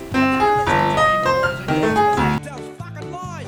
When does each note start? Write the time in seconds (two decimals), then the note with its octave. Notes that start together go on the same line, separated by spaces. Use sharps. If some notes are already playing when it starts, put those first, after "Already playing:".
0.14 C4
0.40 G#4
0.67 G1
0.97 D#5
1.25 C5
1.43 F6
1.68 D#3
1.83 A3
1.96 G#4
2.17 D2